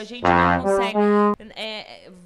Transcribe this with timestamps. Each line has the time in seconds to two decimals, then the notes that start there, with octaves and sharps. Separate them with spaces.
0.23 F2
0.64 G3
0.94 G#3